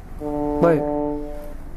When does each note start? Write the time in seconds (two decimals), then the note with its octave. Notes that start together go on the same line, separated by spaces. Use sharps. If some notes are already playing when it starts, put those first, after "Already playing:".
0.21 D3
0.74 D3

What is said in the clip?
ayb